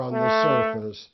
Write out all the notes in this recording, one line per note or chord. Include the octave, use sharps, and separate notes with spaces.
A3